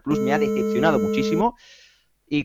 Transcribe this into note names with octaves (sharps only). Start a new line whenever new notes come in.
G#3 A4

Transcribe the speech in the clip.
Plus, me ha decepcionado muchísimo. Y